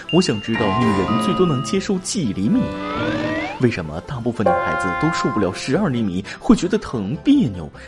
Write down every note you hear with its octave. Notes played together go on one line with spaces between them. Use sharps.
F7
F#1 F#2 A#6 D7
F2 G4
A2 D#6
F#2 D4 B4
G#1 A#2 D#4 D5
F4 C5 C#5 G5